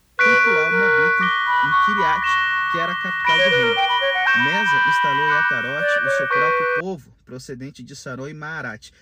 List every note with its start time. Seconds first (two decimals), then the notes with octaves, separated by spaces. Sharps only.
0.19 B4 C#6 F#6 B6 D7
0.44 A#4
0.70 A#4
1.21 D6 A#6 D7 G7
1.47 B5
1.72 C#6
1.98 B5
2.22 C#6 A#6 E7 G7
3.25 B5 A#6 D7 G7
3.38 C#5
3.51 B4
3.63 A#4
3.76 G5
3.89 B5
4.01 C#5
4.14 F#5
4.27 C#6 G6 C#7 E7
4.39 B5
4.52 A#5
4.66 B5
5.29 D6 F#6 C#7
5.80 D5
6.05 C#5
6.30 B4 C#6 G6 B6 D7